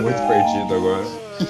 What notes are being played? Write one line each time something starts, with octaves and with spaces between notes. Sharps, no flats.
G#3 D#4 F5 G#5
G#5
D#5 G5
A#3 D#4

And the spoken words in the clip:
muito perdido agora.